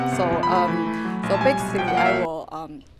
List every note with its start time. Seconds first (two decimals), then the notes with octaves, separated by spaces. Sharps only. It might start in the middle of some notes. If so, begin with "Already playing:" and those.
Already playing: C3 B3 F#5
0.12 G1
0.31 F3
0.43 B5
0.49 A3
0.55 B5
0.68 E3
0.86 A3
1.05 F#3
1.23 A#1
1.34 A5
1.41 G3 G#5
1.59 B1
1.78 F3 G5
1.88 F#5
1.97 A#3 F5
2.06 E5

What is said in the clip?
So um, so basically, I will um,